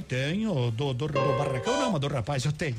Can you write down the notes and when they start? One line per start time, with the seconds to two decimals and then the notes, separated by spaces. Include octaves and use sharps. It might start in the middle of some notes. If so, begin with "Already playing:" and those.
1.15 D#3 G4 C5 C#5
1.66 B4 D5 E5 G5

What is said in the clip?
Tenho, do, do, do barracão não, mas do rapaz eu tenho.